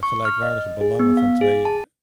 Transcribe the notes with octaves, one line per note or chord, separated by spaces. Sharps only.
C#6
F6
D#5
G#4
B3
F5
G#4
A5